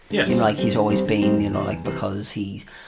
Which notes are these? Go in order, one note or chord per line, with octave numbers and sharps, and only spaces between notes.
D3
G3 C4
D3
G3 C4
D3
G3 C4
D3
G3 C4
E2
C3 E3
E2
C3 E3